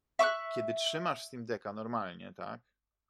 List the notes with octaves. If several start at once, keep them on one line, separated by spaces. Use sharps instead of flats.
E5 C#6 D6 F#6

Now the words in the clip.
kiedy trzymasz Steam Decka normalnie, tak,